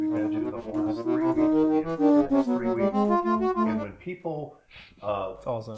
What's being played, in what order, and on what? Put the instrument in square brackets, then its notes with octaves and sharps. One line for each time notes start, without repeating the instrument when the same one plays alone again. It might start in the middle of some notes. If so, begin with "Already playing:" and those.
Already playing: [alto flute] D#4
[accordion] A#2
A2
A2
B2
A#2
A2
[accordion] A#2 [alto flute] D#4
[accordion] A2
A#2
[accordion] B2 [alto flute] E4
[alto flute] D#4
[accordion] C3 [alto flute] E4
[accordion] D3 [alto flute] D#4
[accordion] D#3
D#3
E3
[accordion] D#3 [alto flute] D4
[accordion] C#3
[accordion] C3 [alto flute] C#4
[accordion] F#3 [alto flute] B3
[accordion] F#3 [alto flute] A#3
[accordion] G3 [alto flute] G#3
[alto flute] G#3 [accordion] C4
[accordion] F4
[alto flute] A3 [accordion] F4
[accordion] F#4
[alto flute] A3 [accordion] F4
[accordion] D#4
D4